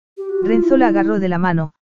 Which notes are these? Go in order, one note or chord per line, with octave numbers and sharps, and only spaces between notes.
G4
F#4
F4
E4